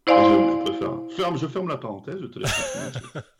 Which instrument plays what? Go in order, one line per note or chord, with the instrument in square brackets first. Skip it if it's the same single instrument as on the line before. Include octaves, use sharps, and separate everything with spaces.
[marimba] E4 C5 D5 F5 G#5 C6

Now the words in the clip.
Mais je, je préfère. Ferme, je ferme la parenthèse, je te laisse.